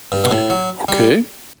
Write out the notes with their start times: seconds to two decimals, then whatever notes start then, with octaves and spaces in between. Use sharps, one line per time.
0.12 G2
0.24 B2
0.31 A2
0.50 F#3
0.88 G3